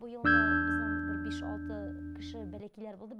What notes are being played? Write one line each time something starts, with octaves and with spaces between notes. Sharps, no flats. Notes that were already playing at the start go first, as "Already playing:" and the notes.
E2 D4 E6 G6 G#6